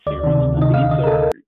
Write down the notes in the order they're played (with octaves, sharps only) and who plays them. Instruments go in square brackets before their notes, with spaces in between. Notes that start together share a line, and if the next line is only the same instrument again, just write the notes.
[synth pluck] D2 D5
C3 D#3
D2
C3 D#3 D#5
D2 F5
D3 D#5
A#4
A4